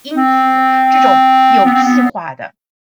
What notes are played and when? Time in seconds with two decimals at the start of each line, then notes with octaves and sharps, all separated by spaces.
0.17 C4
1.65 B3
1.74 C4
1.83 B3